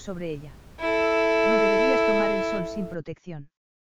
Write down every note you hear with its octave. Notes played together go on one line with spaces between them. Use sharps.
E4 A4